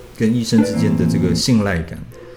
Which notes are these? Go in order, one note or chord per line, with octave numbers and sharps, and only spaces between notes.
D4 B4 D5
A2 E3 A#3 C4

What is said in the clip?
跟医生之间的这个信赖感。